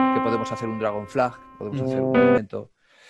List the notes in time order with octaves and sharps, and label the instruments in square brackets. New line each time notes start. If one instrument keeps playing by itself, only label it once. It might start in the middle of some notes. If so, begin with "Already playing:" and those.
Already playing: [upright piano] C4
[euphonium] C3
[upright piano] B3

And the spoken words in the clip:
Que podemos hacer un Dragon Flag, que podemos hacer un elemento,